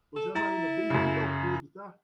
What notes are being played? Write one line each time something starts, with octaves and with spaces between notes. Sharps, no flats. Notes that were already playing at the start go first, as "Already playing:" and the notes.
A4
E4 A#5 A6
F#2 C#3